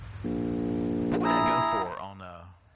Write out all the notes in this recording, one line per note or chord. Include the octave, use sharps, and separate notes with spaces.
A#1
E4 G#4 A#5